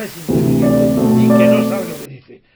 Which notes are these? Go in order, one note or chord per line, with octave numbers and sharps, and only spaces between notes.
D2 C3 E3 A3 C4
D5
B2 A3 C4
D5